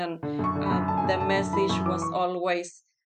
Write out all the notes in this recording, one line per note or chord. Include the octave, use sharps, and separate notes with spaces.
D3
F#2 C#6
D3
B5
F#2
D3 A5
G#5
F#2 A5
D3 A5
F#2
E3 B5
F#2 C#6
E3 D6
C#6